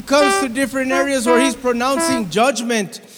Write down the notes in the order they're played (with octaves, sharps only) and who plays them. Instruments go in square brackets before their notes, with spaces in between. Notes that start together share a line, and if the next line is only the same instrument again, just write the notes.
[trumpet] G4
F4
E4
E4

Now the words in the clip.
comes to different areas where he's pronouncing judgment.